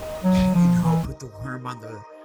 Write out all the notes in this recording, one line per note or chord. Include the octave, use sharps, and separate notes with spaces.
F#3
F3
E3